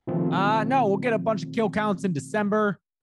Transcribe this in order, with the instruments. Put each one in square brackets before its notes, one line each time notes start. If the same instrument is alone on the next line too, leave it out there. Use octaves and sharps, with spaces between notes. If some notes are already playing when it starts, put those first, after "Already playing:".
[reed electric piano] B2 D#3 F3 A3 C4